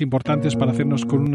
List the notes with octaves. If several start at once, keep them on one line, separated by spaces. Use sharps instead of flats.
A#2 C#5
A#2
A#2
A#2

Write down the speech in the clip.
importantes para hacernos con un